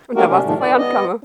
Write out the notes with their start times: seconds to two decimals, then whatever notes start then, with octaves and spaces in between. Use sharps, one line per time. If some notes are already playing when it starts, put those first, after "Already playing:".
0.16 A3 A#3 D4 F#4 G4 A#4
0.28 C3 C#4 D4
0.44 G#2 C3 D#3 F3 G3 A3
0.60 D5
0.78 B3 D#5